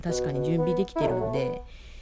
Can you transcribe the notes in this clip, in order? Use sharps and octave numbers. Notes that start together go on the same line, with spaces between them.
B2
B2
B3
E4
A3
F#3
A3
B3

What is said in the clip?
確かに準備できてるんで、